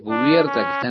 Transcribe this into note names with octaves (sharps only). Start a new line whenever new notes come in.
D4
C#4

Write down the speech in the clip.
cubierta que está